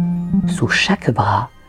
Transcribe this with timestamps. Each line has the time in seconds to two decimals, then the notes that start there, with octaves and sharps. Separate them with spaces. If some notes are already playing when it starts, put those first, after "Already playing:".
Already playing: F3
0.33 G3
0.43 F3